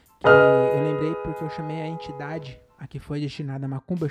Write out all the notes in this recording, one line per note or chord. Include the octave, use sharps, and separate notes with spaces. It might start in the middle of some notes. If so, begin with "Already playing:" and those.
G#4 B4 D#5 F6